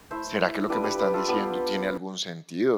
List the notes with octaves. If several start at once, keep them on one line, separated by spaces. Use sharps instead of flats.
A3 E4 C5 E5
G3 D4 F4 B4 D5
G4 B4
G4 B4
F4 A4
B3 D4 F4 G4 B4